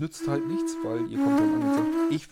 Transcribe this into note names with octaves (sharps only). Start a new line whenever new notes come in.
E4
C#4
D#4
C#4
D#4
E4